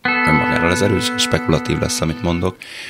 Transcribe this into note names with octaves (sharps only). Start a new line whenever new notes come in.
B3 A4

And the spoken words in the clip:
önmagáról. Ez erősen spekulatív lesz, amit mondok,